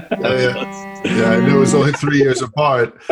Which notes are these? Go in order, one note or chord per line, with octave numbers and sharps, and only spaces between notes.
G3
F#3 A#3